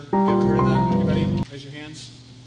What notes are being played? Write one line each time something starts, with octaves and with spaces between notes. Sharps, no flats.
G3 A#5
A#2 C6
C2
C2 C6
F3 A#5
G2
G1